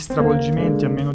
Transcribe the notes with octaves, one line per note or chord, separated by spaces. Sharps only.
C4
D#2 A#3
D3 G#3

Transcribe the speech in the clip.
stravolgimenti, a meno